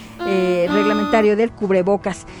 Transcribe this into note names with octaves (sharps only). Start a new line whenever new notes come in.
F4
D4 D#6